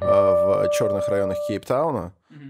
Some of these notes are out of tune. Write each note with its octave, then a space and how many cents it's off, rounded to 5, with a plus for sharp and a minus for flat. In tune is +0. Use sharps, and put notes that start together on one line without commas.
D5 +5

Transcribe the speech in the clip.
в черных районах Кейптауна, угу.